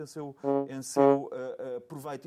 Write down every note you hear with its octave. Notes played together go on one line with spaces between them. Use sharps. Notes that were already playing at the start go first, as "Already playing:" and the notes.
C#3
C#3